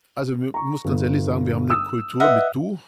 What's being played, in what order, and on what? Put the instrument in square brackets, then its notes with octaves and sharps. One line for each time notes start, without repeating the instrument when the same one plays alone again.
[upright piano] A#5 C#6
G1
D#6 E6
[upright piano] B4 F6 [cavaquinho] D#5 E5 F#5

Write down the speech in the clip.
Also ich muss ganz ehrlich sagen, wir haben eine Kultur mit du.